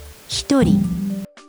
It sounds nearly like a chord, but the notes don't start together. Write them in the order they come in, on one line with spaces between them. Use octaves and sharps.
F3 A#3 G3